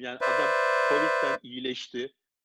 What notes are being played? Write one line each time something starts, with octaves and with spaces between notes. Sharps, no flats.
B4 C5 D5 E5